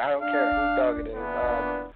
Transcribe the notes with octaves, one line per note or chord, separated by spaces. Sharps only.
D4 F5
A#2 E3 B3 D4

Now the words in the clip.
I don't care whose dog it is. Um,